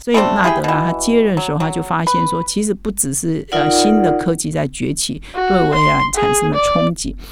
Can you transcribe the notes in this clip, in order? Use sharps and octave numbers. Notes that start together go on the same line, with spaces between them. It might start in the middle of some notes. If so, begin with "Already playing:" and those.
G3 A3 C4 D4
E4 G4 G#4 G5
B2 E3
F#3
F#3
B4
D#4 F4 A#4 D5 F#5
F#4
C6
G#4
D5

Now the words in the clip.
所以纳德拉他接任的时候，他就发现说，其实不只是呃新的科技在崛起，对微软产生了冲击。